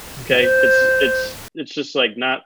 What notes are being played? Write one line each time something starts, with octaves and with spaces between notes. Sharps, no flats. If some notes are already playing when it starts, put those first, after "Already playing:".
C5